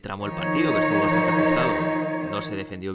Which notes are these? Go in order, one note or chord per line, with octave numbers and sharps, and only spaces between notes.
D#3 F3 D#4 C#5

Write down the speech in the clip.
tramo del partido que estuvo bastante ajustado no se defendió